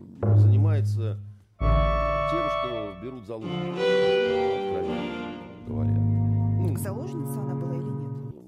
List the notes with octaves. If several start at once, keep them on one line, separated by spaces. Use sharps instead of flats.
G#2
A1 D3 D5 E5 C#6
D3 F3
F#3 G4 B4
A#3 G4
G2
F3 A#3 D4
G#1 A#3
A#2 C#3